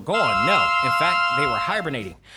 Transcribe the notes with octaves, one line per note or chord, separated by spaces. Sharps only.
F5 C6 E6 F6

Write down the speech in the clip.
gone. No, in fact, they were hibernating.